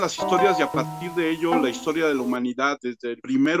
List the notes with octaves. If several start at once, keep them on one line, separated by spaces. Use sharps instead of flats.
G3 D#4 E4 F#5 A#5 E7
C5 A#5 D6
D#3
B3 C4 A4
G#3 G4